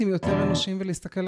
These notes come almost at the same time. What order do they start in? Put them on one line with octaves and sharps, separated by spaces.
E2 B2 D3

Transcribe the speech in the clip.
אם יותר אנושיים ולהסתכל